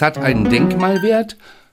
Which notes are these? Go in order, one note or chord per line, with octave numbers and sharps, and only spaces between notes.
C#3
A#1
B3
F#3
A#5
G6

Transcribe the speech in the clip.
hat einen Denkmalwert,